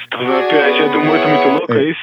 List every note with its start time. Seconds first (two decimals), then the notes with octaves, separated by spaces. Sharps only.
0.24 D4 F#4 G#4 D5 G#5
0.62 B3 C#4 G#4 B4
1.01 E4 G#4 C#5 F#5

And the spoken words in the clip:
Tá fazendo uma piadinha do morto muito louco, é, É, isso?